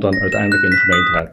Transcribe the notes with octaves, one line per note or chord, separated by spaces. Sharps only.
A#6
E7
F#6
B6
D#6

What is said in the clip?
dan uiteindelijk in de gemeenteraad